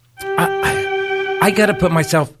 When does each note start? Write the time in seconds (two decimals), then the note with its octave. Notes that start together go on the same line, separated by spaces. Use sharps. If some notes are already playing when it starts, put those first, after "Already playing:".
0.19 G4 G5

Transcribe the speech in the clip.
I, I, I got to put myself.